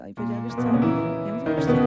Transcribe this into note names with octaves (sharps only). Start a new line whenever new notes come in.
A#2 A#3
A#2 A#3
B2 B3
A#2 A#3
C#3 C#4
E3 E4
D#3 D#4
C#3 C#4
B2 B3